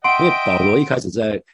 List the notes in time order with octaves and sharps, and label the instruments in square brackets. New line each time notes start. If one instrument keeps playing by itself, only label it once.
[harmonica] D#5 E5 G5 [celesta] F#5 C6 [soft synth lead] D7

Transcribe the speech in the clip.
因为保罗一开始在